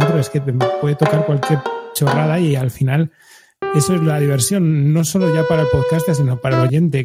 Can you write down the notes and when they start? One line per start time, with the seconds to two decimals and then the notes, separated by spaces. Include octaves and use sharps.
0.01 G#4 C#5 E5
0.61 F#4 D5
1.02 G3 G#3
1.43 C4
1.66 A#4
2.07 A#3 C#4 B4
3.62 G4
5.20 B4
6.50 E4